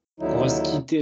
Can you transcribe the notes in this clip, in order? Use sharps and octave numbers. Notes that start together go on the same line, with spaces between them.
D#2 D3 F#3 D#4 E4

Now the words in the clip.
On va se quitter